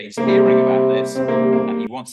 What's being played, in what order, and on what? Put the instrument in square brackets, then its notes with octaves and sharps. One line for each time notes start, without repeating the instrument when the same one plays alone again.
[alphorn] C3 [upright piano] A#3
[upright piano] G3
G3
[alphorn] C3 [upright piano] C4
[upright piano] A#3
G3
A#3